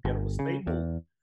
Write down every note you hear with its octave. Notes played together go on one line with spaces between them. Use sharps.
G1
C#3
E2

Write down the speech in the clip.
первый стейбл,